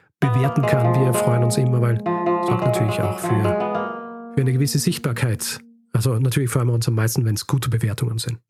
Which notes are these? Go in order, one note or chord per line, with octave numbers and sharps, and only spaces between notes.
B3
A#3
G#3
F3
G#3
F3
F3
F#3
G#3
F#3
G#3
F#3
F3
F#3
G#3
B3
A#3